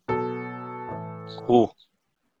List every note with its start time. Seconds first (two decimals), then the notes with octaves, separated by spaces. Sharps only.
0.08 B2 F#3 A4
0.88 A2 E3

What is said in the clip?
Uh.